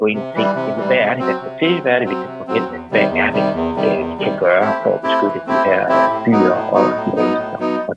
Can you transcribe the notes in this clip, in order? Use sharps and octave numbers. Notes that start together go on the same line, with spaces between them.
C3
E3 G3
C3
E3 G3
C3
F#3 C4
C3
F#3 C4
C3
F#3 C4
C3
F#3 C4
E2
C3 D#3 G3
E2
C3 D#3 G3
E2
C3 D#3 G3
E2
C3 D#3 G3
E3
A3 C4 E4 G4
E3
A3 C4 E4 G4
E3
A3 C4 E4 G4
E3
A3 C4 E4 G4
A2
F#3 B3 D#4
A2
F#3 B3 D#4
A2
F#3 B3 D#4
A2
F#3 B3 D#4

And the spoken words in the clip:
gå ind og se, jamen, hvad er det, der skal til? Hvad er det, vi kan forvente? Hvad er det, øh, vi kan gøre for at beskytte de her øh, byer og de mennesker og